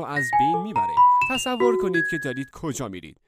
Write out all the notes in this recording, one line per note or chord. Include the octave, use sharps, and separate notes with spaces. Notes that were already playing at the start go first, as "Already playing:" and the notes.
A#6
G#5
A4
A#5
B5
E7
F7
F#4
G#6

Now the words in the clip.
از بین می‌بره. تصور کنید که دارید کجا میرید.